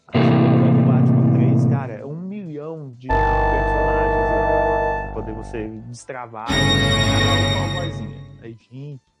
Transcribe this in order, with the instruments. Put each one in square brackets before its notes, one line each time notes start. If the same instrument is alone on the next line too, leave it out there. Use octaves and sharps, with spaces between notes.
[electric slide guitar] A2 C3 E3 A3 A#3
[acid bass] G1 [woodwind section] D#3 E3 [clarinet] A5
[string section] G1 A2 C#3 C#4 A#6